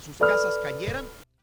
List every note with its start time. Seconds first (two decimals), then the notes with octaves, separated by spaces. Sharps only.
0.20 A4 B4 D5 B5 D#6 F6